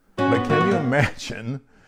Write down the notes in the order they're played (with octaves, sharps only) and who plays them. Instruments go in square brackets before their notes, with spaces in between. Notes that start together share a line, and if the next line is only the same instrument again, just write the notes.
[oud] C#4 [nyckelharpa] F#4
[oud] B3
[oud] A#3 [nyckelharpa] F#4
[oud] B3
A#3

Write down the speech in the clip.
but can you imagine